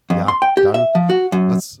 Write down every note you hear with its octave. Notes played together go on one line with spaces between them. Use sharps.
F2
C6
G5
G4
E5
F3
F#4
F#2